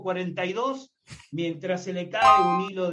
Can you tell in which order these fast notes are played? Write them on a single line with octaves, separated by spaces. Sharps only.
G5 C6 D#6